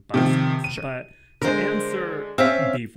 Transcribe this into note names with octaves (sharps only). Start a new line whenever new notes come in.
C3 D#3 F3
D#7
D3 G#3 A#4 C5
C4 C#4 E5 F5